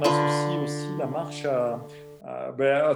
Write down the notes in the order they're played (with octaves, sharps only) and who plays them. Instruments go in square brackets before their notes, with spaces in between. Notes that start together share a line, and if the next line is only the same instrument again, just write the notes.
[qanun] D3 F4 B4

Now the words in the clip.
associe aussi la marche à, ben,